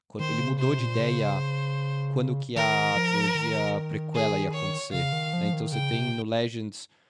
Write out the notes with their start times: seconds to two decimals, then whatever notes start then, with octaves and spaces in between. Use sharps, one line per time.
0.20 D#3 C5
0.40 C#3
0.59 C3 C5
0.79 A#2
0.99 C#3
2.56 D#3 A#4
2.95 F3
3.35 D#3
4.15 G#4
4.54 C#5
4.93 C#3 F5
5.13 D#3
5.33 F3
5.53 D#3
5.72 C#3 G5
5.92 C3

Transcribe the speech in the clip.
Ele mudou de ideia quando que a trilogia prequela ia acontecer. Né? Então você tem no Legends